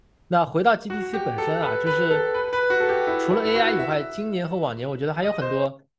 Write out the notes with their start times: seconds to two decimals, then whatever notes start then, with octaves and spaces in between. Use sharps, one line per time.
0.90 F#4
1.13 G4
1.38 A4
1.62 B4
1.86 B4
2.11 A4
2.34 B4
2.53 B4
2.70 F#4
2.80 A4
2.89 G4
3.07 E4
3.31 E4
3.45 E4
3.55 F#4
3.79 E5
5.23 D#5
5.41 C5